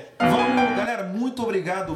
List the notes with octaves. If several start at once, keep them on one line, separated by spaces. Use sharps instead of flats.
B1 B2 B3 F5
G#5
G5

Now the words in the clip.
vamos, galera, muito obrigado.